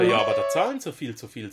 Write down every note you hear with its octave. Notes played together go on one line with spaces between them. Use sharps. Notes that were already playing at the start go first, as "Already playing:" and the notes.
C#5 D5 E5 C#6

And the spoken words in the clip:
er, ja, aber da zahlen zu viel, zu viel.